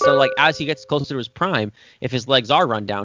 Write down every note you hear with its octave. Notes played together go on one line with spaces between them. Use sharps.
G#4 C5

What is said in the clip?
So like as he gets closer to his prime, if his legs are run down,